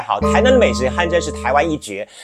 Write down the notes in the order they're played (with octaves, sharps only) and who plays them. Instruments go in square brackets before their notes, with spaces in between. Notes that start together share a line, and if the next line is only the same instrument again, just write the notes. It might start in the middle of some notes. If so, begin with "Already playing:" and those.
[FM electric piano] D#2 G#3 A4 D5 C6 D#6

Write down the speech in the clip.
好，台南的美食堪称是台湾一绝，